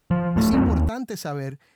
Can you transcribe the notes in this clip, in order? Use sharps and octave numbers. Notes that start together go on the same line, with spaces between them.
F3
D1 A2 A3
D1 G1 F#2 C4
D#2